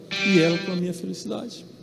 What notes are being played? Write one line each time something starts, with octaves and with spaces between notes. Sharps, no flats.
G3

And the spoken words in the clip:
e ela com a minha felicidade.